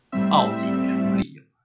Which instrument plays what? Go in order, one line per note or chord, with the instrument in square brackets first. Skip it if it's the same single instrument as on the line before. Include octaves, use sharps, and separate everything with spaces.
[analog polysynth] A2 G3 C4 E5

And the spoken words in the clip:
报警处理。